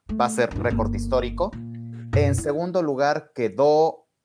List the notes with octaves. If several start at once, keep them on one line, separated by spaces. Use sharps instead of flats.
A3
F#2 A#2
G1 A#3
A#2
F#2 B2
E4